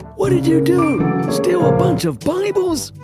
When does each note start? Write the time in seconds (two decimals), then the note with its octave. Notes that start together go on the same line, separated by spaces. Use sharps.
0.23 C2 C#3
0.48 C#3 A#4
0.78 D6 D7
0.98 C#3 E3 F#3 A4
1.28 A#3 G#4 C#5
1.60 C#2 A#2 F3 A#3 A#4 F5